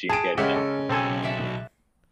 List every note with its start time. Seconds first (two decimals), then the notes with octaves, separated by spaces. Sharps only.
0.09 G#4 A5 D7
0.38 C#3 G#3 C#4 G4 A#4 E5 F#5
0.56 A4
0.89 B1 C4 A4 G#5
1.23 D5 E5 F#5